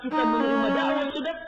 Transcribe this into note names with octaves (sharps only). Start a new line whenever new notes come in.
D#4
C#4